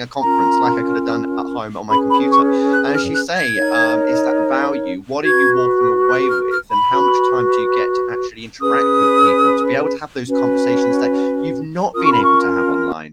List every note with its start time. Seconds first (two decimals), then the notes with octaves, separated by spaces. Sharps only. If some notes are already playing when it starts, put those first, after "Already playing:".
0.21 C#4 F4 A#4 A#5
1.89 C#4 G#4 B4 B5
2.10 B5
2.30 C#6
2.73 F#6
2.94 F6
3.14 F#6
3.35 G#6
3.56 D#4 A#4 C#5
5.23 F#4 B4 G#6
6.08 F#6
6.29 F6
6.50 F6
6.70 B5
6.92 F#4 B4
8.59 C#4 G#4 B4 D#6
10.27 C#4 F#4 B4
11.93 C#4 F4 A#4 D#6
12.03 C#6
12.12 B5
12.21 C#6